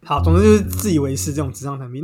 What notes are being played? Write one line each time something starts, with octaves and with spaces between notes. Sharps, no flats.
F2
F#2
F#2